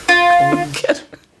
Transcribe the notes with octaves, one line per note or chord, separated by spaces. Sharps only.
F4